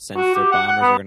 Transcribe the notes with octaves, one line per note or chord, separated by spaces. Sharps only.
F#4
G4
F#5
F#5
B3